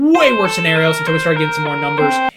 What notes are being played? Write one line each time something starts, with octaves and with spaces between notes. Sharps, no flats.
C5
A4
A#4
C5
A#4
A#4
C4 C5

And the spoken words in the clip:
way worse scenarios until we started getting some more numbers.